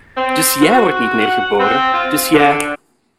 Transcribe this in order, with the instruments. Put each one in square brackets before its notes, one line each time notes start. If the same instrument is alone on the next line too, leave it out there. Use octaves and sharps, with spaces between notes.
[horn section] C4
F#4
F#5
C4
F4
D3